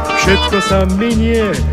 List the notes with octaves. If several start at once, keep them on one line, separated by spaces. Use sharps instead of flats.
G4
B4
A4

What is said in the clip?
Všetko sa minie,